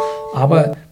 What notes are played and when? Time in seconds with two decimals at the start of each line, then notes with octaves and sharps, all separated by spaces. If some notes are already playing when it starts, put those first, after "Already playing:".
Already playing: A4 D5 A5 C#6
0.52 D4 A4 C#5 E5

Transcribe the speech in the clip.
Aber